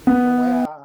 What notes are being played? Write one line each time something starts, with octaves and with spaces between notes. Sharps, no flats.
B3